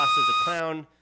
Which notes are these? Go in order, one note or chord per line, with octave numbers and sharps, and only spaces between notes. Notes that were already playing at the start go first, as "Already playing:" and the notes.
Already playing: D#6